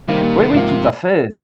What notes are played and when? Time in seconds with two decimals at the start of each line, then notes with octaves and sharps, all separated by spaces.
0.08 C3 D#3 G3 A#3
0.23 A#2
0.38 C3
0.53 G#2 F3 A#3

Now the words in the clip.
Oui, oui, tout à fait.